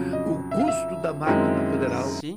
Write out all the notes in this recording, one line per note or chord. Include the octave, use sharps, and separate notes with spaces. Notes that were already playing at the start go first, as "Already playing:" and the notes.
Already playing: F2 C#3 F#3
D#5
E5
F5
E5
F#2 D#3 G#3 C4 E4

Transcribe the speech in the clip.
O custo da máquina federal, Sim.